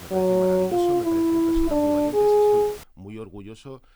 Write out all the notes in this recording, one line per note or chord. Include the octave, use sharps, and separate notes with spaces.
F#3
F4
E4
D4
G#4